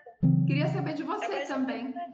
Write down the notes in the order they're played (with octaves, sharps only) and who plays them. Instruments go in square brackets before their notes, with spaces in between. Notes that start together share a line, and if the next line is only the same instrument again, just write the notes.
[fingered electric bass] C#3 E3 F#3 C4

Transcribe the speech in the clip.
Queria saber de você agora também.